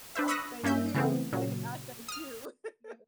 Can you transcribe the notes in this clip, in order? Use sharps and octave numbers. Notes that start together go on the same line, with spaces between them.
D4 B4 C5 E5
B5 C#6 D#6 E6 F#6 A#6
G2 A#3 C#4 E5 G6
C#3 E3 A3 B3 C4
A#2 C#3 F#3
D#6 F6